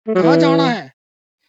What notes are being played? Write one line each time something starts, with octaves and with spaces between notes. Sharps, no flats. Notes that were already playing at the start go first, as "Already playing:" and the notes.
A3
F#3
E3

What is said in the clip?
कहाँ जाना है?